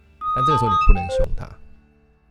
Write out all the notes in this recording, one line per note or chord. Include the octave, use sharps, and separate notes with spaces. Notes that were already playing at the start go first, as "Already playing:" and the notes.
D#6
D#6
A5
D#6
E7
G5
C5